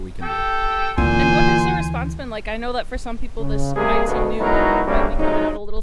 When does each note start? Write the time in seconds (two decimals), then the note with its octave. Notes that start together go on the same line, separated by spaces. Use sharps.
0.22 G4 A4 G5
0.98 D2 A#2 E3 C5 G#5
3.39 C#3
3.76 C3 G3 A#3 G#4
4.07 D2 B2 A3
4.40 B2 F#3 G#3 D#4 E4 A#4
4.87 F#2 G3 A3 A#3 C4 D4
5.19 F2 G#2 C3 F#3 D#4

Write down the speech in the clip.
we can do. And what has the response been like? I know that for some people this might seem new and it might be coming out a little